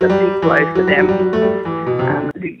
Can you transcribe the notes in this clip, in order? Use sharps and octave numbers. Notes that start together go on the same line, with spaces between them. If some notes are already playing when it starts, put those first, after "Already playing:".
F#3
G3
E3
F#3
G3
F#3
G3
F#3
A3
G3
E3
B2
C3
D3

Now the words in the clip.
a big blow for them. Um,